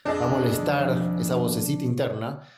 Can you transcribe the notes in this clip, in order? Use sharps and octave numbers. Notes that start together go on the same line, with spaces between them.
F2 D4 G#4 D#5
D#3 F3 G#3